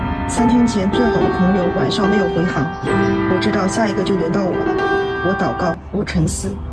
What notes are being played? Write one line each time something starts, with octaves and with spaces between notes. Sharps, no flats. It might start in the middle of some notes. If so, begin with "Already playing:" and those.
Already playing: C#2 B2 G3
A4
G4
F#4
G4
G4
A2 G3 G4
G4
F#4
G4